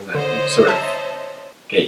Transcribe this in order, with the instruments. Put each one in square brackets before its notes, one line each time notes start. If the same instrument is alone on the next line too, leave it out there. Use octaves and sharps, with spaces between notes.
[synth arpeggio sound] D3 [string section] C5 [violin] C#5 D#5
[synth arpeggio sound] E5 A5